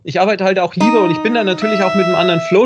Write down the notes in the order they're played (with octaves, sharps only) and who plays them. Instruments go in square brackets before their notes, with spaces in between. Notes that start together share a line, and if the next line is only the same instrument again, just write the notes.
[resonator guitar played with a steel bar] D#4
[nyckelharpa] E5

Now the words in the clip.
ich arbeite halt auch lieber und ich bin dann natürlich auch mit einem anderen Flow